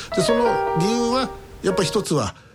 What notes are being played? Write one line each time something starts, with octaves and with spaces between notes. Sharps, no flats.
E5
D#5
C#5
B4
G4 A#4
G4 A#4
A#4 C#5